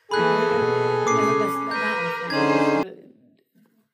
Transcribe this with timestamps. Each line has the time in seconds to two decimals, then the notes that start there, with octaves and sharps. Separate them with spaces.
0.11 E3 A#3 G#4 A4 G#5 B5 F#6
0.58 B2
1.07 C#4 D6 C7
1.71 A#4 B4 G6
2.30 D3 C#4 D#4 G#4 C5 G#6